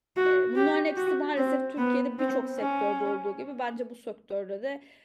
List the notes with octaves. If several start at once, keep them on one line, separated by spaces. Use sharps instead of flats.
F#4
G4
F#4
C4
B3
C4
C#4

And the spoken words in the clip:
E, bunların hepsi maalesef Türkiye'de birçok sektörde olduğu gibi bence bu sektörde de